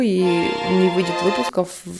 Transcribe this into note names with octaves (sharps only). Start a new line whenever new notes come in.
A#3 F4 A#4 F5 A5
F4 C5 D#5 A5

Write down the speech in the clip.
и не выйдет выпусков